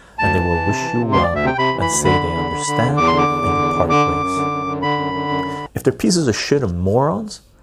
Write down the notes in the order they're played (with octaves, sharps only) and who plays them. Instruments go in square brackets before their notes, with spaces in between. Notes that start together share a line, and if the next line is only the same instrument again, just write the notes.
[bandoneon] D2 A5
E3
E3
C3
E3
C3
D2 C6
D2 D5
E5
C3 G5
C3 B5
E3
B5
D2
D3 B5
E2
D3
D3
D3
E2
E2 D6
D3 C6
D6
E2
D3
E2
D3
D3 D6
F#2
F#2
D3
F#2
D3
D3 B5
F#2
D3
F#2
D3